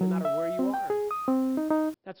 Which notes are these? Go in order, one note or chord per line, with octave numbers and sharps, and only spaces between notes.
F#3
E5
C4
G5
G#4
D#6
C4
D#4
D#4